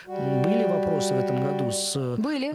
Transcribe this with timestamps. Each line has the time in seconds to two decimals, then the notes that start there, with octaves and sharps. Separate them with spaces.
0.07 G3 F#4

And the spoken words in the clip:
Были вопросы в этом году? С... Были.